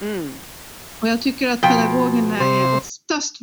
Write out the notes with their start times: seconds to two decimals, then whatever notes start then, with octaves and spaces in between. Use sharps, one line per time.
1.63 B2 F3 G5
2.40 C3 C5